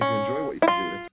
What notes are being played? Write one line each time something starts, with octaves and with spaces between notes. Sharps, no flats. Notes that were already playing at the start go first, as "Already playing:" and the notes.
C#4
E4
F4